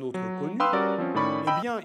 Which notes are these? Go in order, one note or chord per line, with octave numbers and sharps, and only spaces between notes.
F#3
B4 F5 G5 C6 D#6 E6
G3 C#4 F#4 A#4 D5
F3 C4 C#4
A2 D#3 C#4 D5 B5 C#6
D#5 G5 B5 E6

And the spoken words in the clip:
autre connu, eh bien,